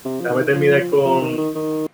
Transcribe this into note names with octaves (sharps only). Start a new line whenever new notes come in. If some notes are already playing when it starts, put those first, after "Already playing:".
C3
F3
D#3
F3
F3
D#3
D#3
D#3